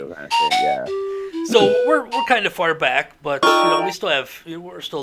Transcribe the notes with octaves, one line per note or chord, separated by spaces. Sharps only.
A#5
F#5
G4
E4
B4
A#5
D#4 F4 A4 D5 G5 A#5 C#6